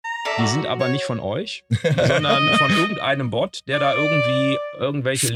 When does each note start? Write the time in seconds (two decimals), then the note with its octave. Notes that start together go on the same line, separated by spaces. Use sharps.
0.04 A#5
0.25 A4 D5 E5
0.38 F#4
0.80 C#5
2.22 D#5
3.74 D5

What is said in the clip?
Die sind aber nicht von euch, sondern von irgendeinem Bot, der da irgendwie irgendwelche Spam.